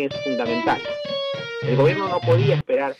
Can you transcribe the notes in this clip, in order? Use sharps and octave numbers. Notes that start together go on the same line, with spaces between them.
D5
E4
A#4
D5
C#5
A#4
C#3
D#4
F5
A#2
D3